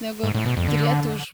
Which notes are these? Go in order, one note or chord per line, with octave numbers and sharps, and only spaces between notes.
G#2
A2
B2
F2
D3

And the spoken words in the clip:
negu turėti už